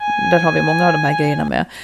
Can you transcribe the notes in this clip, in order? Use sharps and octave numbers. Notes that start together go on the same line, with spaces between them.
G#5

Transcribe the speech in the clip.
Där har vi många av de här grejerna med.